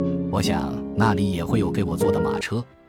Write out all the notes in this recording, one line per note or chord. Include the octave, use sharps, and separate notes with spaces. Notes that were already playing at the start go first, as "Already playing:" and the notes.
Already playing: F2 C#3 F3 C#5
C#2 C#3 G#3
C#2 C#3 G#3
C#2 C#3 F3 G#3
G#2 G#3 A#4
A#4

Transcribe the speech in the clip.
我想那里也会有给我坐的马车，